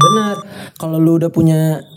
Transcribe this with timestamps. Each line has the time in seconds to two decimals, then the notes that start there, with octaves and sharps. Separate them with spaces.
0.01 D6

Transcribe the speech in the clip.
benar. Kalau lu udah punya